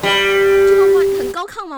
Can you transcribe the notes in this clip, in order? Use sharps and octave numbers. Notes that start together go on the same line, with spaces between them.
G3